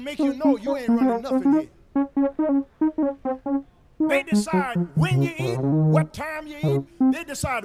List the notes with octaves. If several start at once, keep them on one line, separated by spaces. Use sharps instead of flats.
D#4
C#4
C#4
C#4
A#3
C4
A#3
C4
C#4
D#4
C#4
C#4
D#4
C#4
D#4
D#4
C#4
C4
C#4
D#4
C#4
G#3
F#3
F3
D#3
C3
C#3
C3
A#2
C3
C#3
D#3
D#3
C#3
C4